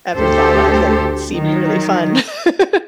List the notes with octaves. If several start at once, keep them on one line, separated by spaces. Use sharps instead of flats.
D2 G4 A4 C5
D#3 F#3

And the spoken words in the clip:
ever thought of that seem really fun.